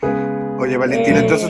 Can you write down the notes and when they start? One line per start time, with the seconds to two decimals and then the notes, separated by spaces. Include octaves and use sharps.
0.02 C#3 G#3 B3 G#4 B4
1.10 B2 F#3 A3 B4 D5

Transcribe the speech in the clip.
Oye, Valentina, entonces,